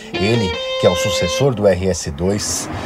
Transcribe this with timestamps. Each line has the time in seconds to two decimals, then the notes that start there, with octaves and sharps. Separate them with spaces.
0.14 F4
0.34 A#4
0.54 C5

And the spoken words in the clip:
ele que é o sucessor do RS2,